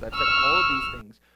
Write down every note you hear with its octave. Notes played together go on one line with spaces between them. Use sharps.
C#6 E6 F6